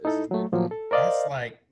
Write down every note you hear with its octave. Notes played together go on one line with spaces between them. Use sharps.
D#4 E4 A4
F#3 A3
A2 F3 F#3 A#3
A4
A#4 C5 D5 D#5 F5